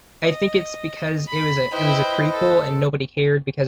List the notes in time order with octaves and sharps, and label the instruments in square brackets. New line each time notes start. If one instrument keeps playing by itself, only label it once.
[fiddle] D#5
B5
[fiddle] E4 G5 [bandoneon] B4 C5 D#5
[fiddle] A4